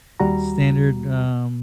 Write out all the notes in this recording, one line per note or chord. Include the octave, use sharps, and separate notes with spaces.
D#2 G3 F#4 A#5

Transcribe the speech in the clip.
standard um,